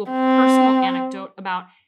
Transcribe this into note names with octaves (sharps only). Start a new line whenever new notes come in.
C4